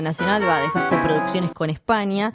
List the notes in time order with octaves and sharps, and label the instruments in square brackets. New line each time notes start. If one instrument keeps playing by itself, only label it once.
[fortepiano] F2 [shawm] B4
[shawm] A#4 [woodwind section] C#6
[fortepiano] E3 C#4 G4 [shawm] F#5
[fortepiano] C#3 B3 D#4 [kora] C4 E4 G4 [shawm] G#5
[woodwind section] F#3 G#3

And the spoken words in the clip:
nacional, va de esas coproducciones con España.